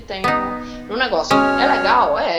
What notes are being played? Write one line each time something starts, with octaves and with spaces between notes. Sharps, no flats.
B3 D#4
B2 G#3 C#4 C#5 F6